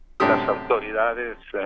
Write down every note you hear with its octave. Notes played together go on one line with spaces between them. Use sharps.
F#2 A2 C3 D4 G4 D#6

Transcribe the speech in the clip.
las autoridades